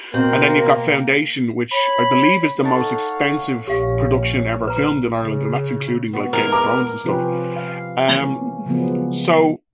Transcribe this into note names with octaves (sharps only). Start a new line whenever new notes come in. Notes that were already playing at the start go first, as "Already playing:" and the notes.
B2 A#3 C4 A#4 F#7
C#5 B5
D#4 A4 C#5 F5 F#5 A5
A#1 C#4 G4 F5
B4 A#5
C#3
B3 F#4
E3 G#3 B3 A#4
A#5 D6 F6
C3 F3 C#4 F4 G4 B4
F5
E3 A#3 C#4
C#3 F3 F#3 G#3 A#3 B3